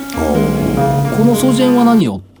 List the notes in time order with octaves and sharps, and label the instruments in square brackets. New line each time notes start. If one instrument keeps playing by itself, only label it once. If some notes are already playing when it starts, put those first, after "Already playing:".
Already playing: [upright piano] C#4
A#3
G#3
C#4
[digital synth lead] C#3 [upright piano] A#3
[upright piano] A#3
G#3
F3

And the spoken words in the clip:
このソジェンは何よ？